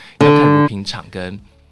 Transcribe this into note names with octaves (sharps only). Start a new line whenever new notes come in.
D3